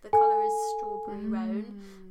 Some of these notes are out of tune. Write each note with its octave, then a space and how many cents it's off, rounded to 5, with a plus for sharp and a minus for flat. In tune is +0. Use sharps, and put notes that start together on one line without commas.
A4 +0 G#5 +0